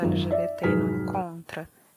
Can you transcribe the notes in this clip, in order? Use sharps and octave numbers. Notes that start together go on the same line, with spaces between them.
G#1 F#2 F3
D5 E5
F1 G#2 F#3 G#4 F6 B6